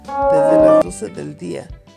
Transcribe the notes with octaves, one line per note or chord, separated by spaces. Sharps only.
C#4
D#4
F3
D5